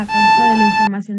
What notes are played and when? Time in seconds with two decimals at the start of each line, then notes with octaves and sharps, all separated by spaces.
0.11 A5
0.54 A5